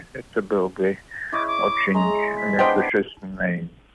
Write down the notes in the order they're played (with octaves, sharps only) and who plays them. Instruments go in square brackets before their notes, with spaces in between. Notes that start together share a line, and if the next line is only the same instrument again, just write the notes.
[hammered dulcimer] E4 C#5 D#5 [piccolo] D6
[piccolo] D6
[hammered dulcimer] G#3 [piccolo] A#5
[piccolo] B6
[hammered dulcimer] B3 D4 [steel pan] C5 D#5 G5